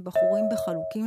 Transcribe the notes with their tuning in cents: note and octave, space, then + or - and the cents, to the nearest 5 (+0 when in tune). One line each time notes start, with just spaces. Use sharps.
C#5 +0 E5 -30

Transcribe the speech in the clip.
בחורים בחלוקים